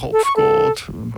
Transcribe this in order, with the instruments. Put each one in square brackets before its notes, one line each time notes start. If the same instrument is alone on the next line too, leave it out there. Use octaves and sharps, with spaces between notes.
[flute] A4
C#6
A4